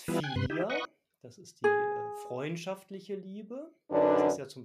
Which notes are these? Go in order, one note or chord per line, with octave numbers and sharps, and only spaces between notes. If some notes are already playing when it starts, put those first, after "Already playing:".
E3 G3 B3 E4 F4 B4
G5 G#5 F#6 G#6
G2 C3 B4 C6 F#6
D#4 E4 G4
B4 D#5 F#5 C#6
G#4
F#2 D3 D4 D#4 B4 D5